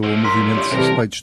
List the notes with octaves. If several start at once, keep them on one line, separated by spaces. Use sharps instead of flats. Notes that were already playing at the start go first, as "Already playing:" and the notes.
D3 F3 C4
F#2 A#4 C6 B6
G3 C#4 E4
C3 E3 G3 D4 G4 A4 A#4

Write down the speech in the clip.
ou a movimentos suspeitos